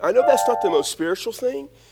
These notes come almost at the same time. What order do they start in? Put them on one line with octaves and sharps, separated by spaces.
F5 D5 A5 G5